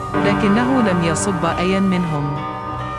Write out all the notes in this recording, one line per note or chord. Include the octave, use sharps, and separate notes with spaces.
G2 D3